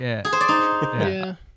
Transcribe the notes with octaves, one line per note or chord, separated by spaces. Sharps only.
G#4
C5
D5
D#4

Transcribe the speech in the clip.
Yeah, yeah, yeah.